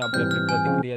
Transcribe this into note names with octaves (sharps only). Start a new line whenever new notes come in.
F6
G#2 E3 G3 C4 G6
F6
G#5
C#3 F3 C4